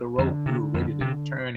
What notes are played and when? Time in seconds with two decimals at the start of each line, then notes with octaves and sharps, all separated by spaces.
0.18 F2 D3
0.46 C3
0.74 F2
1.01 C3